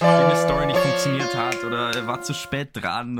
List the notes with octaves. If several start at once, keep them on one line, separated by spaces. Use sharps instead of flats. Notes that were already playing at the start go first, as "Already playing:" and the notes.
E3 D5
F3 C#5
F4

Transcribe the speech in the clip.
irgendeine Story nicht funktioniert hat oder er war zu spät dran.